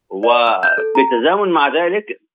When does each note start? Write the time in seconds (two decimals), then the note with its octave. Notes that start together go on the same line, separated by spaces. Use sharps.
0.23 D5
0.47 E6
0.63 G6
0.78 A4
0.95 A#5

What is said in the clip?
وبالتزامن مع ذلك